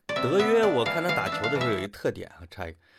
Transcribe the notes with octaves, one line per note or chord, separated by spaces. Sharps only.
D5
C3 E5
B3 E5
D4 D5
E3 F5
E3 F5
E5
D4
F5
E3
E5